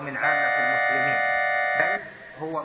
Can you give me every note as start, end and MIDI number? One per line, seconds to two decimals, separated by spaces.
0.23 1.95 74
0.23 1.95 75
0.23 1.95 77
0.23 1.95 78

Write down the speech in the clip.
من عامة المسلمين. بل هو